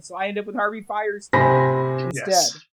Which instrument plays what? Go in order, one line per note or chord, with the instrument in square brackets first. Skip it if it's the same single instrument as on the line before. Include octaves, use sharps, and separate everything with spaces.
[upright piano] C3 C5 G#5 B5 A#6 B6